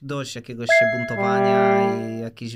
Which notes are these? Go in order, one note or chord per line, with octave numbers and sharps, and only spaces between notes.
E5 G#6 C7
G3